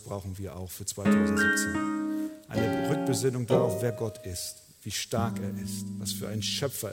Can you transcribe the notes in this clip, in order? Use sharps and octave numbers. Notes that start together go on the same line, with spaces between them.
G#3 C#4 D#4 A4
F6 G6 A#6
D#4
F3 C#4 G4
C3 D#3 F#3 D#5
G#2 G3 A3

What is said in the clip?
brauchen wir auch für 2017. Eine Rückbesinnung darauf, wer Gott ist, wie stark er ist, was für ein Schöpfer